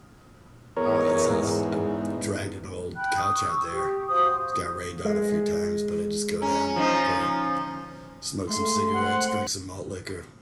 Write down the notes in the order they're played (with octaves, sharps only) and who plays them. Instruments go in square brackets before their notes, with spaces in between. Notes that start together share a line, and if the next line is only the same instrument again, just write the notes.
[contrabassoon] E2 [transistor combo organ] A#4 C#5
[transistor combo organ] G#2
[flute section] G5 B5 F#6
C#6 D#6
C#6 D#6 E6
G4
F#4 C5 F5 D#6
D#6
[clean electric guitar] G#3
[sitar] C#4 [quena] A#5
[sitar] F3 C#4 D#4
[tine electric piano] G#3 A3 [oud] A4 F5 [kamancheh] C6
[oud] C4 [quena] F#5